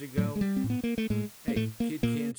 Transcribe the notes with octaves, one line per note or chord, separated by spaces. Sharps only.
A2 F#3
G#3
G3
C4
A2
B3
A#3
A3
A2 G#3
A#3
A2 A3
A#3
A#2 A#3